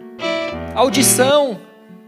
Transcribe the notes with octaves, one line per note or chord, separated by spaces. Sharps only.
E4 D5
E2
A#2 G3 F#4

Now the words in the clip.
audição